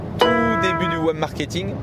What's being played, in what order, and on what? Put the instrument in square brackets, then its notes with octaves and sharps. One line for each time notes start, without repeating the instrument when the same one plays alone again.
[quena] E4 [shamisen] B4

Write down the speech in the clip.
tout début du web marketing.